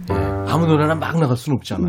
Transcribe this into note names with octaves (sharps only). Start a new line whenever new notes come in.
G2 G3